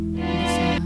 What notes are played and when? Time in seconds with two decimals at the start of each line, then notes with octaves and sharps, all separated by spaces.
0.18 B3 D4 F4